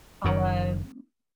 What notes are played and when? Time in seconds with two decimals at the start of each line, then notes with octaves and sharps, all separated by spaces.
0.24 F#1 F#2 D#3